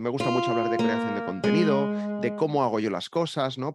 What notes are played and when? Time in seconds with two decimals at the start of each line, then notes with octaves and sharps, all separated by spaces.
0.20 F4
0.79 A#3
1.44 G#3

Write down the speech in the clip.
me gusta mucho hablar de creación de contenido, de cómo hago yo las cosas, ¿no?